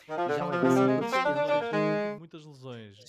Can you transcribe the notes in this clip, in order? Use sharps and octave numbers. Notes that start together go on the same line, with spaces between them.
D#3
F3
D3
F3
F3
C3 F3
G3
G#3
A#3
C4
D4
D4
D4
A#3
D#3 G#3